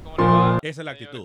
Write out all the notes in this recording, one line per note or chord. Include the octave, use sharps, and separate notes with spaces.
A#2 F3 A#3 C6